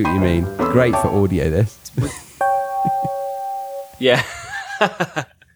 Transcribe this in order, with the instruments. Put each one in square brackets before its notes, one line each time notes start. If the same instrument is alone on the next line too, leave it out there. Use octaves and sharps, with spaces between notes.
[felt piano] G5 B5 C6 G6 D#7
D2 C5
G2
E2 C#4 A4 B5 C6 E6
C#5 E5 G5 A5 D6
[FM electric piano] C#5 G5